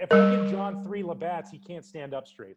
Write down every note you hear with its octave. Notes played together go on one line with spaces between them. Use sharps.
G3 A#4